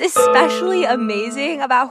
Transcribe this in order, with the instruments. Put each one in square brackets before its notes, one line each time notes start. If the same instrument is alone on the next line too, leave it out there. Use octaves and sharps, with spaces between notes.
[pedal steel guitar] A3 A5 D#6 [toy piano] B4 C#5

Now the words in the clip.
especially amazing about